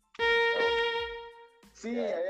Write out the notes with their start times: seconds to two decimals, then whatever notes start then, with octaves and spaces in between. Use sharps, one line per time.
0.20 A#4
0.58 A#4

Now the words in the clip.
Não, aqui. Sim, É.